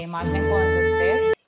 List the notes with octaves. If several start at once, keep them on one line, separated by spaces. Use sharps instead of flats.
E2 D3 A4